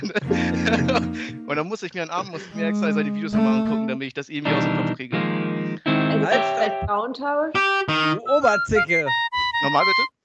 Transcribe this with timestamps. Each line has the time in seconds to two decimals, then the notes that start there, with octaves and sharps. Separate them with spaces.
0.25 F2 A#3 D#4
2.53 G#3
3.33 A3
4.45 B2 D#3 E3 G3 D4 D#4
5.12 D#3 F3 G#3 A#3
5.86 D#3 G#3 C4 D#4 E4
6.32 G4 C#5 E5 G5
7.55 G4
7.89 D#3
8.26 E6
8.42 F6
8.75 F5
8.89 C7
9.06 A#5
9.32 B5
9.53 A#5
9.79 C6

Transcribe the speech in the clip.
Ne? Und dann musste ich mir einen Abend musste ich mir extra seine Videos nochmal angucken, damit ich das irgendwie aus dem Kopf kriege. Also Halt, guckst du gleich Frauentausch? Du Oberzicke! Nochmal bitte?